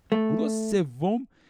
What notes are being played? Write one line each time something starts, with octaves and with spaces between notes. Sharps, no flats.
A3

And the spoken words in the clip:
گروه سوم